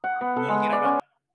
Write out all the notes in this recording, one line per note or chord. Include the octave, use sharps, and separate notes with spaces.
F#5
B3
A4
G#3
D5
C#4